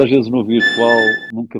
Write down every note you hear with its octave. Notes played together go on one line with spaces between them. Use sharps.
A6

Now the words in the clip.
às vezes no virtual nunca